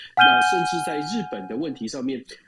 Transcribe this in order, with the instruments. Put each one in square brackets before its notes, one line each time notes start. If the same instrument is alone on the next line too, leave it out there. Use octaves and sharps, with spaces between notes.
[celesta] F#5 G#5 F6 G6 D#7 G7